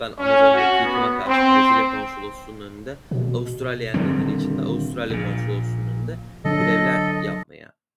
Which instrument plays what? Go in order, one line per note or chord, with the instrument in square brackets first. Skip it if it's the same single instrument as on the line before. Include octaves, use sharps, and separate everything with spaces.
[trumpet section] C#4
F#4
B3
C4
[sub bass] B2
[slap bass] D#1 D3 G3 C4
A#1 A#2
[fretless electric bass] D3 F#3 D4 [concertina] A4 D#5